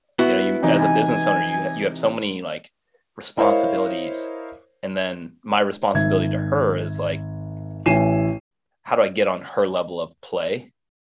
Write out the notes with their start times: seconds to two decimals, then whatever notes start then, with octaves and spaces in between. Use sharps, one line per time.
0.19 B3 E4 F#4
0.62 C3 E3 D#4 G#5
3.38 E4 A#4 C5 C#5 D#5 F5
5.94 G#1 E5 G#6
7.86 A1 E4 G#5 C7 D#7 E7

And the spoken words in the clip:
You know, you as a business owner, you you have so many like responsibilities, and then my responsibility to her is like, how do I get on her level of play?